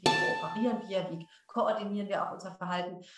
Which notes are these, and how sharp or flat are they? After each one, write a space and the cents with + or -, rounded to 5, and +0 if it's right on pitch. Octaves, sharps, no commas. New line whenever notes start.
A5 +10